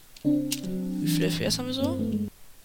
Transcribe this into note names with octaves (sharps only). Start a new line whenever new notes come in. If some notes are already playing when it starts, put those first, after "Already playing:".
C#3 C4 D4
F#3
E3
A2
G2 A#3 C4
A3 B3
G#3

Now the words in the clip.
Wie viel FPS haben wir so?